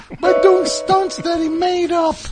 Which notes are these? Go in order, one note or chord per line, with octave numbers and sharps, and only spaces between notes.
D#4 B4 C#5 E5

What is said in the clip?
by doing stunts that he made up